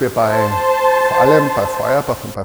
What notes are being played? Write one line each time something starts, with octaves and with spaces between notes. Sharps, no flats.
C5 A5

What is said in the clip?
wir bei, vor allem bei Feuerbach und bei